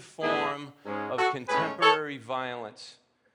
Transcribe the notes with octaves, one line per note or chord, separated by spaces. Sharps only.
A2 E3 B3 D4 E4 G#4
G#2 G#3 C#4
F#4 A4
A2 G#3 C#4 G#4 B4
A4 C#5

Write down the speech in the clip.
form of contemporary violence